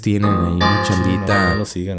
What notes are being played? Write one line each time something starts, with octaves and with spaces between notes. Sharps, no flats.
A1 D#6
G#2 F3 G#3 C5 G#5 D6
A#2 A#4 A#5 D#6